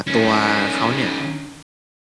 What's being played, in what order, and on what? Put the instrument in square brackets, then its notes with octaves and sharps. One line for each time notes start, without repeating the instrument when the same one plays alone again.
[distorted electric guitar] D#3 C#4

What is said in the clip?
ตัวเขาเนี่ย